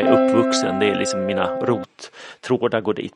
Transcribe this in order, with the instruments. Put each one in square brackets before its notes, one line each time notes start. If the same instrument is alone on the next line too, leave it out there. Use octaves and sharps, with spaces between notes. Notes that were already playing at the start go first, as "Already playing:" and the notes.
[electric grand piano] C4 E5